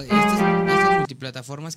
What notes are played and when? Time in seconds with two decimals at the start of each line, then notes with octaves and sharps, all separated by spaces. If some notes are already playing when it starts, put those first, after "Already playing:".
0.10 F#3 G#3 G#4
0.38 F3 G3 G4
0.66 F3 G3 G4